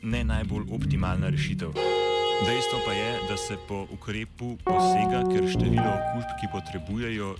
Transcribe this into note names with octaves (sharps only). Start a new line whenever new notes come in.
C2
F#2
C3
C#2 G2 D3
F#2 A#2 D3 D#3
D3 D#3 F#3
F#4 G#4 A#4 C5
F#3 F#4
A#1
D#5 G5